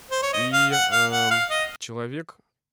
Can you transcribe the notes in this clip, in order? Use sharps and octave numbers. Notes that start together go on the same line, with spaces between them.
C5
C#5
D#5
F5
F#5
F5
F#5
F5
D#5